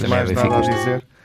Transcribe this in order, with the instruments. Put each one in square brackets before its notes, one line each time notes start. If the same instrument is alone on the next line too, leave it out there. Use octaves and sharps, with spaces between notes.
[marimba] G#2 G#3
[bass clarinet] A3 [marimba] D#4 A#5 C#6
[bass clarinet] F#2 [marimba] F4 C5 [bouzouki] G#5
[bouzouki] F#4 [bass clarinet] G4